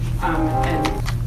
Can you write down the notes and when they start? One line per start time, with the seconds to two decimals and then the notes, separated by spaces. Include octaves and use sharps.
0.23 C4
0.34 C#4 D#4
0.53 G3 C4
0.73 C#4 G#4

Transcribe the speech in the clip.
um, and